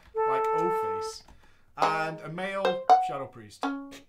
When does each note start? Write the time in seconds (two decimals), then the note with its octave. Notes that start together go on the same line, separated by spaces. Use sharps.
0.15 A4
1.82 G#3 D#4
2.65 C5
2.90 F#5
3.63 C#4